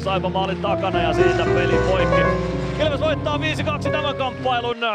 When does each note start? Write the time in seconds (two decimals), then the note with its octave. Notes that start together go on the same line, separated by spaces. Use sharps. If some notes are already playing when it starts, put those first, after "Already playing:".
Already playing: E2 C#3 A#3
0.14 F3
0.40 F3
0.67 A2 E4
0.93 B1 F4
1.14 F4
1.19 A2 F#4
1.46 B1 G4
1.73 B1 B4
1.99 E3 C5
2.12 C#5
2.25 F#3 C5
2.52 C#3
2.79 G1
3.05 C#3
3.33 C#3
3.59 F#2
3.85 C3 C#5
4.12 C3
4.39 C3